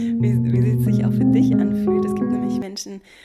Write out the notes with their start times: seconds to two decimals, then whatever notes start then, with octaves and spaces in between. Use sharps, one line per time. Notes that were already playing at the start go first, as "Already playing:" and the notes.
Already playing: A#3
0.20 B2
0.54 B2
0.87 G#3
1.21 C4
1.53 G#3
1.87 F#4
2.21 B3